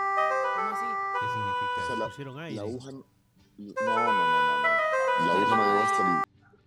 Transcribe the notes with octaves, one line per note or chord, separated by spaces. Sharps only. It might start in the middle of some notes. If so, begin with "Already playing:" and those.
Already playing: G4
D#5
C5
B4
A4
G4
B4
C5
B4
A4
B4
E5
D#5
C5
B4
G4